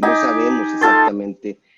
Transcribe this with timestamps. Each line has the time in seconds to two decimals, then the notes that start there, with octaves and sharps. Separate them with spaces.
0.03 D#4 G4 G#5
0.81 F4 A4 A5 C6